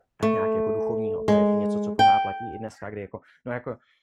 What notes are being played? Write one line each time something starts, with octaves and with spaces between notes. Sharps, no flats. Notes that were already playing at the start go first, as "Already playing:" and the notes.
A3
G#3
G5